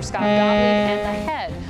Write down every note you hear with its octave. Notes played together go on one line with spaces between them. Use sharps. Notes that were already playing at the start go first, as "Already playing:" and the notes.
G#3